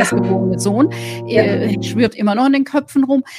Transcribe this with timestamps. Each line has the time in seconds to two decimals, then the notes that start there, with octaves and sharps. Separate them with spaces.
0.11 A#2 F#3 A#3
1.36 A2 F#3 C4